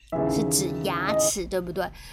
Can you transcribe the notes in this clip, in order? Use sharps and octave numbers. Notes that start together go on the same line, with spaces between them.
D#2 C#3 E3 E5
D#5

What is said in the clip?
是指牙齿，对不对？